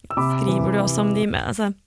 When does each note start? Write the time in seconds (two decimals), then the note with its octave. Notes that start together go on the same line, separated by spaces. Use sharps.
0.10 E6
0.17 C3 B5 D6
0.48 E3
0.80 C3